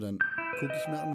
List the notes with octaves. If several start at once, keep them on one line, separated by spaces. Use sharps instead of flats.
G6
E4
B4
D#5
G5